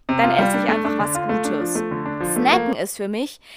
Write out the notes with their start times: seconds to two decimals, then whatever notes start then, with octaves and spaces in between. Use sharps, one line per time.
0.09 C3
0.24 F4
0.39 G3
0.54 D4
0.68 A3
0.85 D4
1.00 D3
1.15 F4
1.29 A3
1.45 D4
1.60 F3
1.75 A3
1.91 D3
2.06 D4
2.20 F3
2.36 A3
2.52 A#3